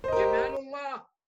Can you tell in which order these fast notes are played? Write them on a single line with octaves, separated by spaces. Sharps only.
C5 D#5 A#4 G4